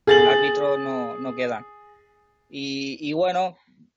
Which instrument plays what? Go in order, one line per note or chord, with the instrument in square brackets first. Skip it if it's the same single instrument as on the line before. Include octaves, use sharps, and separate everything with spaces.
[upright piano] G#4 A6 F#7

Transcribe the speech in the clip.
árbitros no, no quedan. Y, bueno,